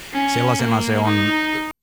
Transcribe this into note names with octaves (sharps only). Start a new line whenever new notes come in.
C#4
A#3
D#4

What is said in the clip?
Sellaisena se on